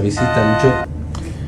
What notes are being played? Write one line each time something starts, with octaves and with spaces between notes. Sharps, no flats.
F4 D#5 F#5 A5